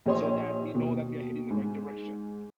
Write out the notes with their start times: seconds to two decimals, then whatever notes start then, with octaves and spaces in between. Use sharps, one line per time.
0.06 A#1 G4 C5 C#5 D#5 C6
0.74 D#2 B2
1.50 G#2